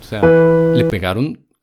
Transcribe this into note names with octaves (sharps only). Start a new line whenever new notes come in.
E3 B4